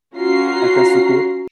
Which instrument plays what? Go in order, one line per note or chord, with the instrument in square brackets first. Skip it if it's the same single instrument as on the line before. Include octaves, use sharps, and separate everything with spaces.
[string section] C#4 F4 F#4 A#5 C7